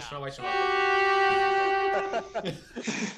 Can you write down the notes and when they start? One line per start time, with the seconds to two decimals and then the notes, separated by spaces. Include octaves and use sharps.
0.41 F#4 G4